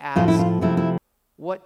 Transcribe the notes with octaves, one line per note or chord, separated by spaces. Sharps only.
A2 F3 A3 F4
E4
F4
C3 F3 A3 E4
E4